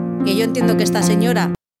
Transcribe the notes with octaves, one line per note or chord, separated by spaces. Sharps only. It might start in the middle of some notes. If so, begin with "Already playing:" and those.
Already playing: A#2 F3
C4
F3
F3